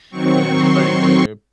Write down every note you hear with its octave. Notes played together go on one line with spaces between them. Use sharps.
D#3 F#3 C4 C#6
C6